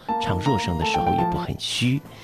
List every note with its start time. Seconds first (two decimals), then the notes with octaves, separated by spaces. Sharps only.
0.09 A#3 A5
0.27 D#3
0.45 A#3 A#5
0.64 A#3
0.82 A3 A5
0.94 G5
1.00 F3
1.07 G5
1.18 F3 A5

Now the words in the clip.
唱弱声的时候也不很虚。